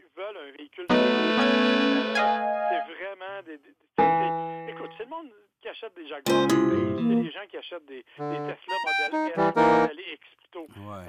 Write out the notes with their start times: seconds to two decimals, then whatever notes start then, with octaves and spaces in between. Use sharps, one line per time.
0.90 F#3 A3 B3 D#4 B4
1.37 B3 C#4 G#6
2.15 D#5 F5 G#5
3.98 E3
6.26 C#2 A#2 C#4 F4 C5 G#5
6.49 C3 E4 D#6
6.72 G2 A#2
6.98 E3 A#3
8.19 D3
8.69 A#5
8.86 G5
9.13 D#4
9.37 E3 G3
9.56 E3 A#3 D#4 A#4